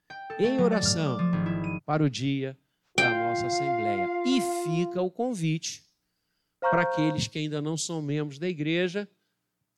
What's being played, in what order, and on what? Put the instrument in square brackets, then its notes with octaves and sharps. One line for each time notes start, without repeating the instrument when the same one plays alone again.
[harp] G5
A4
A3
F#3
D5
F6
D6
F3
G#1
E4
D#7
[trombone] F4 [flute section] F5 [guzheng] G5
[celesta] C5 F5 A#5 C#6 F6 G6